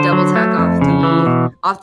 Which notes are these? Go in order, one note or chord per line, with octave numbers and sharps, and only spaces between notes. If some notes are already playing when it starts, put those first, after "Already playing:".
Already playing: D3 C5
F#3
A3
F2
C#3
E3
B2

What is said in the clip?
double tuck off the off